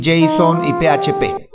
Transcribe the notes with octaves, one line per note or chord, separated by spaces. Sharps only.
D#4
F4
G4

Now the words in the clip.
JSON y PHP.